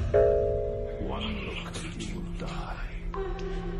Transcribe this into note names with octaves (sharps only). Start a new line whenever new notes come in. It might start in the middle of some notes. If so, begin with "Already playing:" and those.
G#4 A#4 C5 D5 E5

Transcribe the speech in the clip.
One look and you will die.